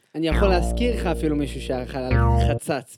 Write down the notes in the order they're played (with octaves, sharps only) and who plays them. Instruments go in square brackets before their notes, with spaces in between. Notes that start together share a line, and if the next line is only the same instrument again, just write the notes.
[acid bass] A#1
[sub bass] C#2 [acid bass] A#2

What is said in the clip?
אני יכול להזכיר לך אפילו מישהו שאכל על חצץ.